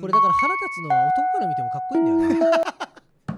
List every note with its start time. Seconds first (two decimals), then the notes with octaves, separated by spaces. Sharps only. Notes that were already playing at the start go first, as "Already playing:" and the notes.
0.13 C#6
0.39 C#7
0.90 F#5
1.95 E4
2.41 E5